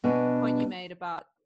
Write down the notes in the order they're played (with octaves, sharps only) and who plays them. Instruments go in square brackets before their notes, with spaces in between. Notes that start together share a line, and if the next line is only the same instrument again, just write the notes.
[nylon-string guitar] B2 B3 D4 G#5